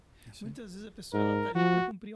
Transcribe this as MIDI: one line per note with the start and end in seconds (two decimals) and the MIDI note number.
1.13 1.43 44
1.13 1.51 70
1.55 1.78 53
1.55 1.88 66